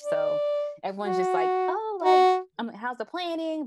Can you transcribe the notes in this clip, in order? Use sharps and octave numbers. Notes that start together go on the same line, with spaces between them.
D5
F#4
F#4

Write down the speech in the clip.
So everyone's just like, oh, like, um, how's the planning?